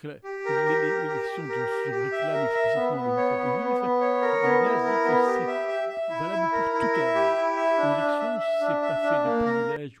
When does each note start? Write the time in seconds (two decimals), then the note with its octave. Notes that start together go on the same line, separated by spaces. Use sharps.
0.24 G4
0.46 A#4
0.66 G4
0.87 A#4
1.08 G4
1.29 G4
1.49 A#4
1.71 G4
1.92 G4
2.12 E5
2.33 A#4
2.55 E5
2.75 B3
2.97 B3
3.17 C#5
3.38 B3
3.59 B3
3.80 B3
4.01 C#5
4.22 A#4
4.43 B3
4.64 E4
4.84 A#4
5.05 B3
5.26 G4
5.47 E5
5.68 E5
5.89 E5
6.10 E4
6.31 E4
6.52 A#4
6.73 E4
6.93 E5
7.15 G4
7.36 E4
7.57 E5
7.77 D4
7.98 D4
8.19 E5
8.40 E5
8.61 D4
8.82 E5
9.03 D4
9.24 A#3
9.45 A#4